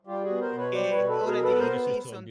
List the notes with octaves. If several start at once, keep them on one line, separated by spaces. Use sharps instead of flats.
G3 F4 G4
F#4 G#4
B3
A#4 C5
B2
B4 C#5
G3 C5 D5
B4 C#5
B2
A4 B4
B2
G#4 A#4
A#4
B3 A4 B4
A#4 C5